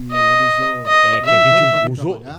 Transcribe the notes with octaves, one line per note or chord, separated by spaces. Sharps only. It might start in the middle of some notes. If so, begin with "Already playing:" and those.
D#5
D#5
E5